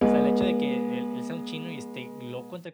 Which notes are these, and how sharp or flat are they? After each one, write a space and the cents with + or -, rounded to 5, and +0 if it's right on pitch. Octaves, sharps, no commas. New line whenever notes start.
G#3 +0 B3 -40